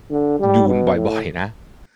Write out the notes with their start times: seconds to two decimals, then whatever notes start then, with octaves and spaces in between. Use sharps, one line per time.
0.10 D3
0.40 G3
0.67 B2
0.95 A2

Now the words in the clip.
ยูนบ่อยๆนะ